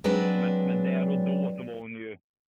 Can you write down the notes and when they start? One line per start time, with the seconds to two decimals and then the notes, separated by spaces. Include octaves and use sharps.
0.04 F#3 G#3 C4 D4 B4 D5